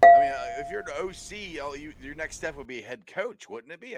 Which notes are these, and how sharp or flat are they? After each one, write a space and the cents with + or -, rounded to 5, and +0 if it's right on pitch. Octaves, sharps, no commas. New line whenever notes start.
F5 -25